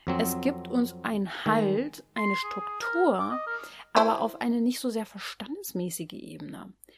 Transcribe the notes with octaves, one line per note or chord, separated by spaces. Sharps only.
F2 F#3 C4
D#3 G#3
C6
G#4
A#4
D6
D#5
A#4
E4 C5